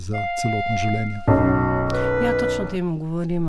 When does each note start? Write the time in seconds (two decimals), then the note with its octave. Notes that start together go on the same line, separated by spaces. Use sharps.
0.14 F5
1.28 B1 F#2 F#4
1.93 B4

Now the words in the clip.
za celotno življenje. Ja, točno o tem govorim.